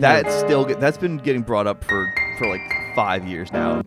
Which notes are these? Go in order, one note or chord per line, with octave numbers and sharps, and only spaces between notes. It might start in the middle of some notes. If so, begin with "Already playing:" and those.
D3 G#3 D4 G#4 C7
A#6
C7
D7
C7
A#2 G3 A#3 D#4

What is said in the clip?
that's still get, that's been getting brought up for for like five years now and